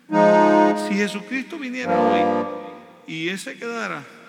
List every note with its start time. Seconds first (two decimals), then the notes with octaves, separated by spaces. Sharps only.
0.11 F3 G#3 D#4
1.82 G2 F3 A#3